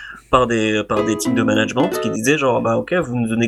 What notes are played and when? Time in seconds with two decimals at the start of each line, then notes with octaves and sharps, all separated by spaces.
0.97 E4 G#4
1.25 C4 E4
1.80 D4 E5
1.92 F#4 A4 D#5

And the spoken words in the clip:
par des par des types de management qui disaient genre bah ok vous nous donnez